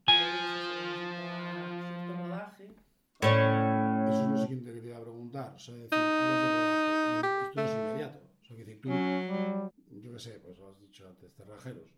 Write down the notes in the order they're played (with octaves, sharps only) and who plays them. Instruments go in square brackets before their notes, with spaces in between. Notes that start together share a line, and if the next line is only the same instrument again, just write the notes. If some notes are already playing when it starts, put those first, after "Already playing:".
[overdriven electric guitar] F3 [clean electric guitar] G#5
[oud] A2 C#4 D5
[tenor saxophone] D#4
G4
A3
[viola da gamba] F#3 [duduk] C#4
[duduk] G3